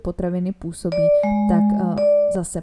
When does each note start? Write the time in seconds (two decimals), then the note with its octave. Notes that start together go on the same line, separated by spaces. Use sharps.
0.92 D5
1.23 G#3
1.98 D5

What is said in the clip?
potraviny působí, tak uh, zase